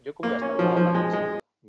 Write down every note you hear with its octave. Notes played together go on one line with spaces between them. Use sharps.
A#3
C#4
F3
F3
G#3
G#3